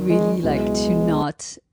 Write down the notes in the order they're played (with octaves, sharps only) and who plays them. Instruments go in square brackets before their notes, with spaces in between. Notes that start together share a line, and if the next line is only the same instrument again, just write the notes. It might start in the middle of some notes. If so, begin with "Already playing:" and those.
Already playing: [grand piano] E2 D#3 C4
[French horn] G#3
[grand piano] C#2 B2 F#3 B3 E4 [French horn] G#3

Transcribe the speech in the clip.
really like to not